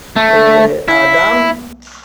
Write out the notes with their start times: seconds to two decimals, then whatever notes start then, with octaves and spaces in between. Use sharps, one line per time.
0.16 A3
0.88 E4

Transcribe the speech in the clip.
אה, האדם,